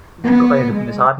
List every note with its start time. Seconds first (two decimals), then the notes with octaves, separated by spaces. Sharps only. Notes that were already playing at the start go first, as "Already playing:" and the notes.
0.23 B3
0.74 G#3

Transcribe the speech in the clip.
gue kayak ada penyesalan